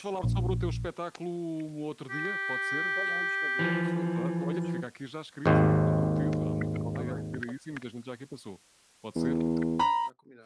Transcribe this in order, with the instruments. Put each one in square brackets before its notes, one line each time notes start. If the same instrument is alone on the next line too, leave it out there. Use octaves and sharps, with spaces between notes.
[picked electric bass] A#1
[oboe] G4
[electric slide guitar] E3 F3
[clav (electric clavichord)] G#1 D#2
[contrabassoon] E2
[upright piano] A#5 B5